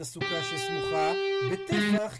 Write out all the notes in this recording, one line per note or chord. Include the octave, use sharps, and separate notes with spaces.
G4
G#3